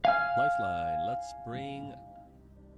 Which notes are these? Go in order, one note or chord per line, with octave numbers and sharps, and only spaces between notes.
F5 G#5 F6